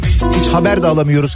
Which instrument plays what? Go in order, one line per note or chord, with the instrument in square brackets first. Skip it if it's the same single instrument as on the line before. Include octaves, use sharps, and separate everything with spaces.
[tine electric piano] B3 E4 F4 B4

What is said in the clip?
Hiç haber de alamıyoruz